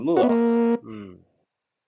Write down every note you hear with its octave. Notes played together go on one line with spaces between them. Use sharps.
F#4
B3
A#3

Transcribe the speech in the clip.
ムーア？うん。